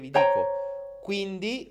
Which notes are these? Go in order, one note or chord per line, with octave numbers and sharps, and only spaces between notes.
C5 C#5 G5 A#5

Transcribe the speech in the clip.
vi dico. Quindi